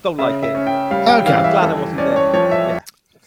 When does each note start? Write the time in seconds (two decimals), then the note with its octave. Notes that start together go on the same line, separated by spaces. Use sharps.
0.18 C#3 E5
0.43 E5
0.55 C#4
0.67 G5
0.91 G3 F5
1.09 G5
1.26 E3 F5
1.44 E5
1.62 F2 A4
1.98 C#4 D5
2.16 C#5
2.33 F3 C#5
2.51 E5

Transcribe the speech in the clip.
Don't like it. Okay. Yeah, I'm glad I wasn't there. Yeah.